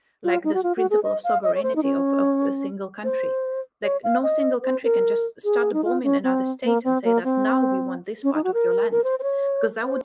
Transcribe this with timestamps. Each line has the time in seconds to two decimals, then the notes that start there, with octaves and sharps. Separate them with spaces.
0.24 F4
0.44 D#4
0.54 F#4
0.63 F4
0.77 F#4
0.90 G#4
1.03 D#5
1.24 F5
1.43 D#5
1.54 C#5
1.63 C5
1.75 D#4
1.83 C#4
3.04 C5
3.83 C#5
4.04 F5
4.23 D#5
4.63 C5
4.84 A#4
5.44 G#4
5.73 D#4
5.84 F4
6.03 C#4
6.23 C4
6.64 A#3
6.84 C4
7.04 A#3
7.24 C4
8.23 C#4
8.34 D#4
8.44 F#4
8.54 A#4
8.91 A#4
9.04 C5
9.19 C5
9.23 C#5
9.83 C5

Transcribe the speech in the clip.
like this principle of sovereignty of, of a single country like no single country can just start bombing another state and say that now we want this part of your land. Because that would